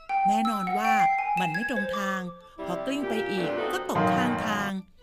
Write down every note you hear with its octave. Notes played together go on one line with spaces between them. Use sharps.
G5
E6
F#5
G5
C7
G#5
E7
G#6
C5
D6
C3 G3 E4
A#2 G4
F2 A#2 A3 B3 D4
G3 C4 D#4 F#4 A4
A1 F#2 B2 D#3 F5 C6